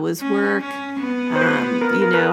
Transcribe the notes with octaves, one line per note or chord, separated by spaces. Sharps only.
C#4
C#4
B3
C5
B4
A#4
A#4
B4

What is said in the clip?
was work? Um, you know,